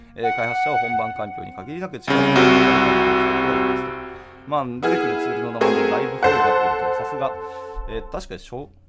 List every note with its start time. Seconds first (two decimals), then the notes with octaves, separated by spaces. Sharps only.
0.23 F#5
2.08 C2 C#3
2.36 C2 C3 F#4
4.83 B3 E4 G#4 F6
5.61 A3 B3 C4 F#4 G#4 A#4
6.23 A4 C5 F#5